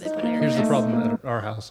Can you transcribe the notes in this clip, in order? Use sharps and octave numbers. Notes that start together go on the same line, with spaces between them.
D#4
A#3
D#4
A3
D#4
A#3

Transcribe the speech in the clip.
they is put it hilarious. Here's the problem at our house.